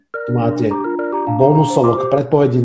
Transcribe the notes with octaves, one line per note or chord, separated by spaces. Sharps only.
A#4 D5
D4
D4
D4
G4 A#5
F4 A#4
A#4 D5
G4 A#5
D4 F5
A#5
A#5
C5
F4 D6
G4 C5